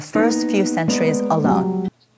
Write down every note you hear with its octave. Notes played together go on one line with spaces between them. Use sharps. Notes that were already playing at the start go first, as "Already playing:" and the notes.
A#3 B3 D#4
G#3 A#3 B3 D5
F#3 G3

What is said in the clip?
first few centuries alone.